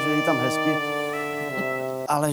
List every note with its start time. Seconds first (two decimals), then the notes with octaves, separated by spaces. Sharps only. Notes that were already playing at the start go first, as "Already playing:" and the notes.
Already playing: D#3 D5
0.79 D3
1.13 E5
1.49 C3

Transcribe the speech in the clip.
že je jí tam hezky ale